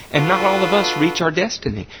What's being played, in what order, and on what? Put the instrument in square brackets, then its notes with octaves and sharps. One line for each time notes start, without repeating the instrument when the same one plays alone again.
[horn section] D4 F4 F#4 A4 B4